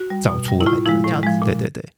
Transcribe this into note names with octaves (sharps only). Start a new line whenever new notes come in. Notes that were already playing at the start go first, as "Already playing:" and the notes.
Already playing: F#4
G3
B2
G3
E4
A2 F4
F3 G#3 E4
A2
F3 G#3
A#2